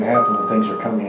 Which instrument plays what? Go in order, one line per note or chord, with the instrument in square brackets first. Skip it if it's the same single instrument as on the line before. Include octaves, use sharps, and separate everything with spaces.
[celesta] D#6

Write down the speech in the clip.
to happen when things are coming